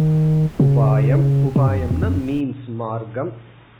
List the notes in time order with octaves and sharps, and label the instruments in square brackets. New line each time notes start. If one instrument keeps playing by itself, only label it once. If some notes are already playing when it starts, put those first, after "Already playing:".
Already playing: [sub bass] D#3
C#3
C3
G2
E2
E2
F2
F#2